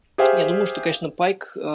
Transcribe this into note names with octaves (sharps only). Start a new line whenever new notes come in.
G4 G#4 C5 E5 F5 G5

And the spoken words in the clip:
Я думаю, что, конечно, Пайк,